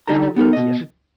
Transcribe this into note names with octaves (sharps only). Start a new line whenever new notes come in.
D3 D#4 G4 A4 A#5
B3 D#4 A4 A#4
B2 D#5